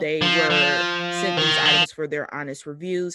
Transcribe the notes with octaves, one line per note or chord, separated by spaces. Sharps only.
F3
F3
D#3
F3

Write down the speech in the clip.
They were sent these items for their honest reviews.